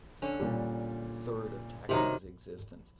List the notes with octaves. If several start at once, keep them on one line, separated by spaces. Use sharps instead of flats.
D3 C#4
A#2 G3
C3 D#3 F#3 G4 A#5